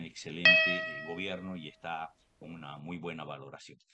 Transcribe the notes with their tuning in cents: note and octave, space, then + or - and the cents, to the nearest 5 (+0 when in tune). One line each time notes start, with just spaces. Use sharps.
D#5 +45